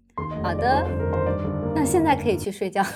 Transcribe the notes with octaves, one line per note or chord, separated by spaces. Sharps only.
D#2 C6
D#5
F1
D5
G#3
D5
F2 C5
C5
G1
A#4
D#3 C5
G2 D5
G1
A#3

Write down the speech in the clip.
好的，那现在可以去睡觉。